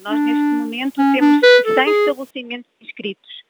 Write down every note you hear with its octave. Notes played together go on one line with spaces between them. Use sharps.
D4
C#4
D4
B4
A4
G#4